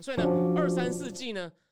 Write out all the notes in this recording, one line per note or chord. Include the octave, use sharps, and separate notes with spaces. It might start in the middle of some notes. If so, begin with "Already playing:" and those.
F3 F#3 C#4 D4